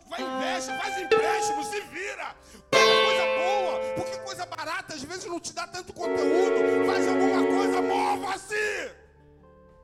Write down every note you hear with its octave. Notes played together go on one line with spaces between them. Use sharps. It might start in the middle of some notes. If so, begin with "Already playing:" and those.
C4
G5
A4 G#5
A3 C5
C#4 F#4 A4 A#4 E5